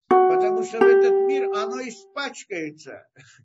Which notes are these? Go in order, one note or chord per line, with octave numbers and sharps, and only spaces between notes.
F#4
G4